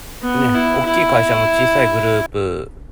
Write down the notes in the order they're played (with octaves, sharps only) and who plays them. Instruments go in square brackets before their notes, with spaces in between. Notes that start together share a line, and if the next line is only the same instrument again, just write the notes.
[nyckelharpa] B3
E4
E4